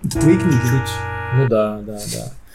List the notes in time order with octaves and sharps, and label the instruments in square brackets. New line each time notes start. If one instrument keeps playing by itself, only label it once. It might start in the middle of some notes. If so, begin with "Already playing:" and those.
[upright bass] F#2 A#2 [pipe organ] D4 A#4 G#5 [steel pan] E4